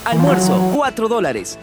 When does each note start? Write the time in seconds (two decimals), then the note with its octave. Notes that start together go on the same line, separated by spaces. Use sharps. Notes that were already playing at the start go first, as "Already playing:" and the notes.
0.12 E3
0.20 F3
0.27 F#3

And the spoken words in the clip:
Almuerzo, 4 dólares.